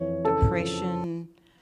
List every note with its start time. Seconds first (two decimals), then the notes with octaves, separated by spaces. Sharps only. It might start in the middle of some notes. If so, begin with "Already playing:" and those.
Already playing: F2 E3 C#5
0.25 C#3 A4
0.61 F3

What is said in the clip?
depression,